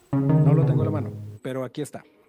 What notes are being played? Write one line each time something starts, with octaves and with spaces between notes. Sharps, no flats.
C#3
D#3
C#3
B2
G#2